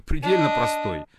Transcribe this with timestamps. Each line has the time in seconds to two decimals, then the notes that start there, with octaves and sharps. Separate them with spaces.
0.23 D4 D#5